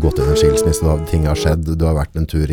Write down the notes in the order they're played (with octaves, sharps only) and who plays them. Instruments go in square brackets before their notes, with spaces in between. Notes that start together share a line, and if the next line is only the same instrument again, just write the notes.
[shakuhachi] E4
F#4
G#4
[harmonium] A3 [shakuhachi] A4
[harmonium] E4
G#4
D#3
[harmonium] F#3 [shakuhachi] G#4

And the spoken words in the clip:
gått inn i en skilsmisse, du har, ting har skjedd, du har vært en tur